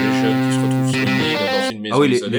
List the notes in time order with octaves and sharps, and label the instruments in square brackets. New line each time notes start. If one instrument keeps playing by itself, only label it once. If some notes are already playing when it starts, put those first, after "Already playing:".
Already playing: [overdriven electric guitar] C3
C3
C3
D#3
D4
C4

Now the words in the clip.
des jeunes qui se retrouvent sur une île dans une maison Ah oui, les, isolée.